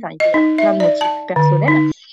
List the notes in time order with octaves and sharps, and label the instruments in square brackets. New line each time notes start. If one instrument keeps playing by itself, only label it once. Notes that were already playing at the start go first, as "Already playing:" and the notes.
[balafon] D#5
D#4
E5
D5
A5
D3
D#4